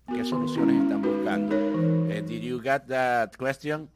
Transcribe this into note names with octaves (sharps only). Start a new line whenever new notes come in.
B3 F#4 A#4
D#3
G#3 C#4 E4
G#3
D#4 F#4 B4
G#3
D#4 A#4 C#5
E3